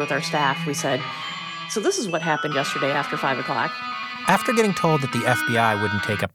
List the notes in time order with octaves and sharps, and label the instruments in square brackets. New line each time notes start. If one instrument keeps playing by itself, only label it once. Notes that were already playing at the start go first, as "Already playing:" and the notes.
Already playing: [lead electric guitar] E3 [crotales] D#7
[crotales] F#7
[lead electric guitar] B2
B2
C3
D#3
[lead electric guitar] E3 [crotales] G7
[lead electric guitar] F#3
E3
[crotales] E7
F#6
E6
[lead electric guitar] F#3 [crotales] D#6
[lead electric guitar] G3
A3
B3
C4
B3
A3
B3
B3
A3
B3
B3
[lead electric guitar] A3 [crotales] D#6
[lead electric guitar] B3
[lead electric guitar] D#4 [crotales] E6
[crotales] F#6
F#6
[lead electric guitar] D#4 [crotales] G6
[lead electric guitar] E3